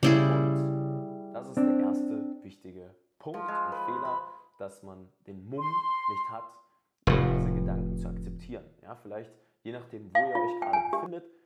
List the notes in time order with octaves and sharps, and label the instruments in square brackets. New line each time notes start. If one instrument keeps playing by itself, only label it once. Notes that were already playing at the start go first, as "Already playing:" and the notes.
[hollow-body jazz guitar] C#3 [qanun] G3 E4 G#4
[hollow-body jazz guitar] C4 D4
[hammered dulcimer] F3
G#3
B4
B5
[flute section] C6
[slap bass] F1 A2
[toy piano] F5
F4
G5
G#5
G4